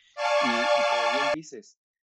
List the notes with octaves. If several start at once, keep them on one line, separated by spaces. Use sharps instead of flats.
D5 F5 G#5 A5 C#6